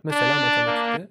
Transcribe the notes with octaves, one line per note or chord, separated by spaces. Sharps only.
D4
A#3